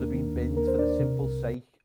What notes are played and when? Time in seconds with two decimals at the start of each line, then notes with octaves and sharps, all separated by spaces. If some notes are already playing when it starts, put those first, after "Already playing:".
Already playing: D#2 D#3 A#3 D4 A#4
0.14 D#3
0.35 D#2
0.57 A#3 A#4
0.67 C5
0.78 D4 D5
0.89 D5
0.99 C3 A#4
1.21 C2